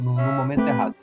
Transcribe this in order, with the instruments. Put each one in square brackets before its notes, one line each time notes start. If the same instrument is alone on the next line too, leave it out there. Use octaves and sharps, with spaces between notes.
[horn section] C#4 E5
[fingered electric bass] A3 C4 [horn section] G4 B4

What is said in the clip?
No, no momento errado.